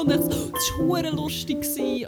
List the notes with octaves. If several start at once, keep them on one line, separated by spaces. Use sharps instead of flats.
E3 F3 C4 D4 E4
B4 C6 A6 G7
C#3 E3 C4
E2
D4
D4 G4 G#4 C5